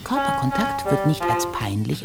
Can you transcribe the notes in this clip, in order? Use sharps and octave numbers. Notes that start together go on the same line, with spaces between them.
C#4
C#4
G3
F3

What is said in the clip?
Körperkontakt wird nicht als peinlich